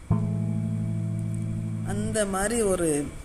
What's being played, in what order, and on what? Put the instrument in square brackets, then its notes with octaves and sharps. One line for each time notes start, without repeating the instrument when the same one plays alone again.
[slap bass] A2 E3 G#3 A3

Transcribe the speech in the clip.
அந்த மாதிரி ஒரு